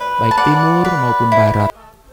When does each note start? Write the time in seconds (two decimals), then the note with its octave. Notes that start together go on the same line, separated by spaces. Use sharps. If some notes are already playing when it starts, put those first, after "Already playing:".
Already playing: B4 D5
0.31 A5
0.37 D5 F#5
0.85 B4
1.32 E4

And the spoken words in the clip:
baik timur maupun barat.